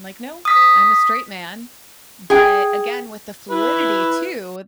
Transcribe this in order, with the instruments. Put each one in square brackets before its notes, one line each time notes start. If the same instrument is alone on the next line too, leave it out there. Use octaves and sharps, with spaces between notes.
[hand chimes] D#6 B6
[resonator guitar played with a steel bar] G#4 G5
[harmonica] E4 B4